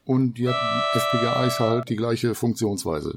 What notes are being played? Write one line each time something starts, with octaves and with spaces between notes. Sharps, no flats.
D5 E5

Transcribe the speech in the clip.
Und die hat, FPGA ist halt die gleiche Funktionsweise.